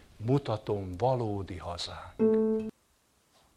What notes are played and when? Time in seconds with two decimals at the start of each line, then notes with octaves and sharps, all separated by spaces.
2.19 A3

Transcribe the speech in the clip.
mutatom valódi hazánk.